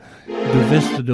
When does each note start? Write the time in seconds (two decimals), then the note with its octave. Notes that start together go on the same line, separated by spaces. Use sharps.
0.25 A3 C4 F4 G#4 A#4
0.67 A#3 D4 F#5 C6 G6 A6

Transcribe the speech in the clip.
de vestes de